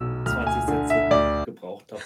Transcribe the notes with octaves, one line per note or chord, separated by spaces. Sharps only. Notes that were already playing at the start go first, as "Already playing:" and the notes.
Already playing: B1 B2 E6
D2 F6
G#5
D3
E5
D2 D5